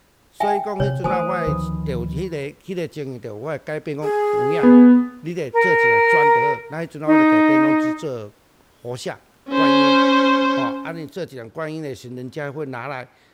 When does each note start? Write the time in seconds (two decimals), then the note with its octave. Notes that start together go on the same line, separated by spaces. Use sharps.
0.40 E5 G5 G#5
0.80 C3 C#5
1.04 E3 G#3 A3 C5 G#5 D#6
1.47 D2 D#3 F3 B4
4.02 G#4
4.63 B3
5.53 A#4
7.06 D#4
9.50 C#4 C5